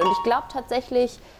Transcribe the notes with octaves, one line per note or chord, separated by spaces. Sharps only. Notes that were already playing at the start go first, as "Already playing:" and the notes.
A#5 C#6